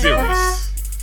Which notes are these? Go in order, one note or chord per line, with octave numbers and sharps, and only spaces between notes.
D5
D#5
C4
A#4
F#4